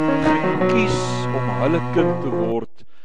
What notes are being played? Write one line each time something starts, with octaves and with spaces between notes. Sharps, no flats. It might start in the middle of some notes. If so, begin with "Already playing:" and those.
Already playing: D#3
C#4
D#4
F#3
B2 F#3
F3
F3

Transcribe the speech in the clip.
gekies om hulle kind te word,